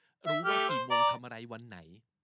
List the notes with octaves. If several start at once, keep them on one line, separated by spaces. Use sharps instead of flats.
E5
A3 G4 F6
C5
D5 A#5